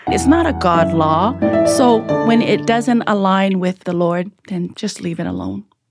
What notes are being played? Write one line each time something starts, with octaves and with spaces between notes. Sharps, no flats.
E2 B2 F#5
F#2 E3 E5
A2 E3 D5
E5
D5
D3 D5